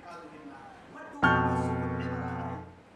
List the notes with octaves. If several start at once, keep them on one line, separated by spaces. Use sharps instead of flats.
F2 B2 A5 C#6 F6 G6